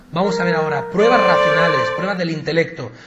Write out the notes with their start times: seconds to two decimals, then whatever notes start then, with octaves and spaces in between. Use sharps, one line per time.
0.23 A#4
0.97 A4 C5 D5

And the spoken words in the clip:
Vamos a ver ahora pruebas racionales, pruebas del intelecto,